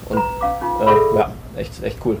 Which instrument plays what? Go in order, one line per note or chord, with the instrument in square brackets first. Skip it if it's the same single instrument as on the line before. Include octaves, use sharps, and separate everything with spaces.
[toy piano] B4 A#5
C#4 F5 D6
C#4 D#4 F4
G#4 A4 D5 E5 B5 E6